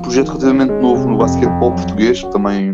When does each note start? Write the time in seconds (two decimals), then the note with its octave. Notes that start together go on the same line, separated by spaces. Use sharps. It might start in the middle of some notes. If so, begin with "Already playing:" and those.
Already playing: F3
0.18 D#3
0.43 C#4
0.69 G#3
0.94 C3
1.20 F2
1.46 F2
1.71 F#3
1.97 C#4
2.23 F#4